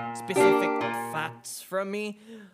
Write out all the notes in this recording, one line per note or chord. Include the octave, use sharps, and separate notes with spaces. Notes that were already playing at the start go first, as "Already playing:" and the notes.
Already playing: A#2
A#3 D4 G4
A#2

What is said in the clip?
specific facts from me.